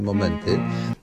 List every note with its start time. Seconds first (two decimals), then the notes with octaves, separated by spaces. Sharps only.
0.13 G#3
0.44 A#2 F3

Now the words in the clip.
momenty,